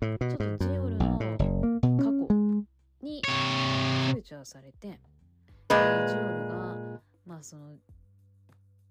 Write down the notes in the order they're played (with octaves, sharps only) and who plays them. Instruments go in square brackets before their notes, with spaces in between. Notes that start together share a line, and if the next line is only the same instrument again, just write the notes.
[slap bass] A2
B2
G#2
F#2
B1
A2
F#1
A#3
B2
C#4
G#3
[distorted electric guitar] C3 C#5
[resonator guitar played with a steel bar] A#2 G#3 B4